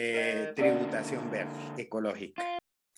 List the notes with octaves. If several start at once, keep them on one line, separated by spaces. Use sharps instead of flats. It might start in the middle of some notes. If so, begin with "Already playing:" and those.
A#4 D#5
D3 A#3 C#4 D5 F#5
F4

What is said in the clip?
tributación verde, ecológica.